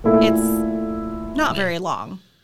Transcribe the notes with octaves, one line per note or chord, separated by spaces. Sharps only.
A#2 A3 E4 A4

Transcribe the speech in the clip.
it's not very long.